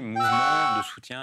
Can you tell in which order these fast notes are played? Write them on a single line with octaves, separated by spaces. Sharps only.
G5 E6 F#6 F#5 C#6